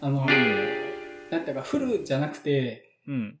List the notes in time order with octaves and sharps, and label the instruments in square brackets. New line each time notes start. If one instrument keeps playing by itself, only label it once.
[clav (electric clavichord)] D4 F4 G4 G#4 D5